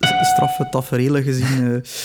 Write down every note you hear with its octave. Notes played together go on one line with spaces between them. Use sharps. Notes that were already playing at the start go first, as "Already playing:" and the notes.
F#5